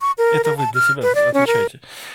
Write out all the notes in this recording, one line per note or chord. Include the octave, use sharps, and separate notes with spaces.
C#6
A#4
A#4
A5
F6
B4
D5
C#4
A#4